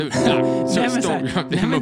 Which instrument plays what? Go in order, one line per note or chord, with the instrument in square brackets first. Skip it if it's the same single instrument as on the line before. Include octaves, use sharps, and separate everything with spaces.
[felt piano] C3 C4 E4 F#4